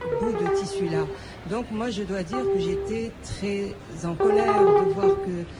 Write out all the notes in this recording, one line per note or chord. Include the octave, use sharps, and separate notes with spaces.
B4
A#4
A4
G#4
G4
G4
G4
G#4
G4
G#4
G4
G#4
G4
G4